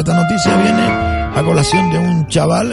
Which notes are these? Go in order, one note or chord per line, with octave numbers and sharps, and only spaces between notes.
F5
G2 F#3
A2 C#7
G#4
A5 D7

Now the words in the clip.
esta noticia viene a colación de un chaval